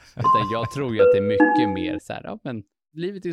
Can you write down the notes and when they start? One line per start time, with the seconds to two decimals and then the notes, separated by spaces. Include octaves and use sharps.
0.24 C6
0.99 B4
1.40 D#4